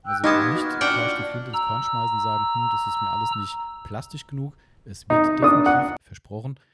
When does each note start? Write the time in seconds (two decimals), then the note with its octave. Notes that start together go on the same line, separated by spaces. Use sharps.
0.05 G5 E6 F#6
0.24 A#3 B3 D#4 G4 D#5 A5 C6 G#6
0.53 F4 F#4 F6
0.81 D4 F#5 G5
1.53 A#5 E6
5.10 D#4
5.42 D4 D#6
5.66 F#5